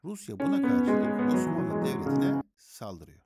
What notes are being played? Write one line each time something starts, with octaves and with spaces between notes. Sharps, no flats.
C#4
B3
G#3
G#3
B3
F#3
E3
F#3
G#3
F#3
C#3